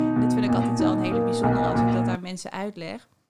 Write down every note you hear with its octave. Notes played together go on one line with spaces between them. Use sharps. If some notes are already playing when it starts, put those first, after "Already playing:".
Already playing: B2 D#4
B2
A#2
D#4
A#3
B1
A#2